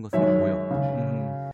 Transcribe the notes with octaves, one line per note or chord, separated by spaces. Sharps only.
F#2 D#3 G#3 C#5 E5
C#3